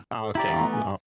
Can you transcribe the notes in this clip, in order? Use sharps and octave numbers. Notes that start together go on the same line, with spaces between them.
A4
E4 G4 D5 A#5
A3 B3
G#5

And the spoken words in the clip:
Ah, okay. Ja. ja.